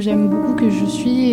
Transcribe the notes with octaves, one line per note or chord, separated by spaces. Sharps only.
C2 D4
F#3 D#4
D4
A#2
C2 D#4
C2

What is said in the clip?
j'aime beaucoup, que je suis